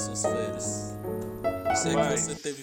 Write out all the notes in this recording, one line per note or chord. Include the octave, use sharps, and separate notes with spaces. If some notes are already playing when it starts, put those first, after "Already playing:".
Already playing: G#2 C#5
F#3 A3 D#5
G#2
F#3 A3
F#2 E5
E5
F#5
E3 A3
E5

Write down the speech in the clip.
suas férias? Se é que Rapaz, você teve